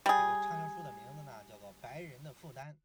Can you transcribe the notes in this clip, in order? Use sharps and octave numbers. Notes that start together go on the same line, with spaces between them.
G3 G#4